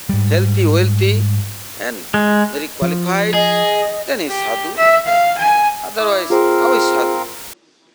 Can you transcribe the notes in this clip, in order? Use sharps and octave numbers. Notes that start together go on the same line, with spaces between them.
G#2 G3
G#3
F3
G#4 D#5
G4
E5
F5
G#5
E4 D6
C4 F4 G#4 A#4 C5 F5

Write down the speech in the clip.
healthy, wealthy, and very qualified, then is sadhu. Otherwise, how is sadhu?